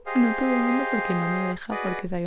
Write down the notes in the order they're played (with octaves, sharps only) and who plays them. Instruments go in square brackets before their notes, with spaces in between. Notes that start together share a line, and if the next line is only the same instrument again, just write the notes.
[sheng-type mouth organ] G4 G#4 C5 D#5 F5
F#4 G#4 B4 D5 D#5